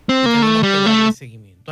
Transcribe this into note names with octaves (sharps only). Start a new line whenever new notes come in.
C4
A#3
A3
G3
A3